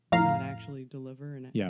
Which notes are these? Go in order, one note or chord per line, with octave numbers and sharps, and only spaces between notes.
F2 A2 F5 A#5